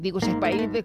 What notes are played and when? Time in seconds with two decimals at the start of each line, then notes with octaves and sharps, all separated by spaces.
0.22 G#2 A#3
0.45 A3
0.52 A#3
0.59 A3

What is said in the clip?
Digo ese país del